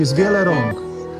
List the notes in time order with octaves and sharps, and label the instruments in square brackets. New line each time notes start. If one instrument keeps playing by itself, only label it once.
[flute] C5
[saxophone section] E2 [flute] D5
[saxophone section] D3 F3 B3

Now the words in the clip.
Jest wiele rąk.